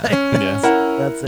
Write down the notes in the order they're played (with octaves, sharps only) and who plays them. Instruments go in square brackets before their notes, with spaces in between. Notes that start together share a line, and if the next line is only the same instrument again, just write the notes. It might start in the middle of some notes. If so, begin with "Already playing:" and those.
[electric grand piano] C#4
[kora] E4 [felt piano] A#4 F#5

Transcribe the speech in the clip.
Like, Yeah. that's, that's it.